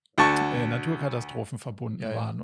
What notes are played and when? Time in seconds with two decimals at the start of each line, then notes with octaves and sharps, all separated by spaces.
0.18 D2 D3 A5 C#6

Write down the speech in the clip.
äh, Naturkatastrophen verbunden ja, waren ja.